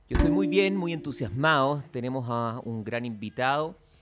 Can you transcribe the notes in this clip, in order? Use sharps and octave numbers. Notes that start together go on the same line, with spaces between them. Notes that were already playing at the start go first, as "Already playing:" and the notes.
D4 F4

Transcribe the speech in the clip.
Yo estoy muy bien, muy entusiasmado. Tenemos a un gran invitado.